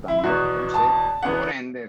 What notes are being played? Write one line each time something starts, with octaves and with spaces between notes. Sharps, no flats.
E4
E4
E2 B2 B3 F#4
A5
E2 E3 B3 F#5